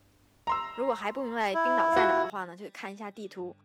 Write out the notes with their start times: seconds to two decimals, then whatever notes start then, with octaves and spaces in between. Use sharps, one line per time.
0.47 A#5 C6 E6
1.54 E4
1.92 F4 F#4